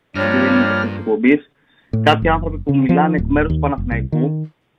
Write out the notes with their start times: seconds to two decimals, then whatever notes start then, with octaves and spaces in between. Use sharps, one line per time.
0.15 G2 F3 G3 A#3 D4 C#5 F6 A#6
1.93 A2
2.22 F#1
2.69 C#3
2.89 F3
3.18 D1
3.50 D#2
3.78 F1
3.91 C2
4.12 D#3